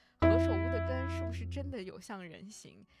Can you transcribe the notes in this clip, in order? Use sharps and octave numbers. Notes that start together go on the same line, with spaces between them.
F2 E4